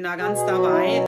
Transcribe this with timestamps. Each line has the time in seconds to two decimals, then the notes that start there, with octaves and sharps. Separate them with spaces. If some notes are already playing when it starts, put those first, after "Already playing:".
0.19 B2 G#4
0.35 G#4
0.51 F#3 F#4
0.68 E4
0.83 B2 C#4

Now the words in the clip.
da ganz dabei,